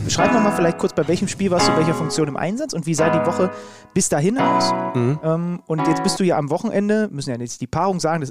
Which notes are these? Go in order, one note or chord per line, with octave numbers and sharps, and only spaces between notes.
F#2 E3 G#3 B3
B2 G#3 C#4 G#4
G#2 G#3 B3
B2 F#3 C#4 E4 B4
E3 C#4 F#4